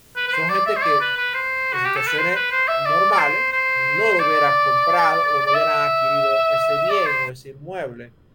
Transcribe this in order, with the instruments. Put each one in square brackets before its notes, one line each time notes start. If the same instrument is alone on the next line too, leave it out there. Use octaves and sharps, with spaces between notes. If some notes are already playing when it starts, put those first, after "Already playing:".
[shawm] B4
B4
C5
D5
E5
C5
D5
B4
B4
C5
F#4
G4
A4
B4
C5
C5
B4
C5
E5
D5
D5
C5
C5
D5
D5
E5
D5
C5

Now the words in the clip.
son gente que en situaciones normales no lo hubieran comprado o no hubieran adquirido ese bien o ese inmueble,